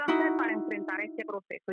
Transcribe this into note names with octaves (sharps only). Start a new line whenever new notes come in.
D#4 E4 F#4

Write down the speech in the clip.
hacer para enfrentar este proceso?